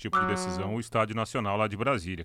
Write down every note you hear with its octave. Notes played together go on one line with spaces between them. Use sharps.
F#3 D6 E6 F#6